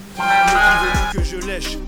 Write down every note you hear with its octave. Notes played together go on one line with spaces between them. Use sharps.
F3 G5
G3
G3
G#3
F3 G#5
G3